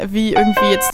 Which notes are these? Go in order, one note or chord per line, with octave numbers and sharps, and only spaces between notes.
F#5
C5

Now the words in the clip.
wie irgendwie jetzt